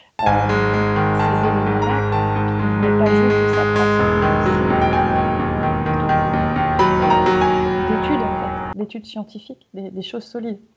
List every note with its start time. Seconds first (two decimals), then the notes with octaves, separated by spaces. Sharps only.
0.19 A5
0.26 G#1 G#5
0.49 G#3
0.74 G#3
0.96 D#3
1.19 D#3 A5
1.43 D#3
1.66 G#2
1.82 A#5
1.89 G#2
2.12 D#3 A5
2.36 G#2
2.59 G#3
2.83 G#2
3.06 G#3
3.30 G#3
3.53 G#3
3.76 G#3
3.99 E1
4.22 D#3
4.46 F#3
4.70 D#2
4.81 G5
4.92 D#2 G#5
5.16 D#3
5.39 D#2
5.63 D#3
5.86 D#3
6.09 D#3
6.33 D#2
6.56 D#2
6.79 F#3 B5
7.02 D#3
7.10 A#5
7.26 F#3
7.41 G#5